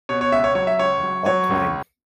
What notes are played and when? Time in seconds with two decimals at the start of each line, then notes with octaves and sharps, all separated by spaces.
0.09 B2 C#5
0.21 C#5
0.32 C#2 E5
0.44 C#5
0.55 F#3 C#5
0.67 E5
0.79 C#2 C#5
1.03 F#3
1.26 F#3 C#5
1.50 C#2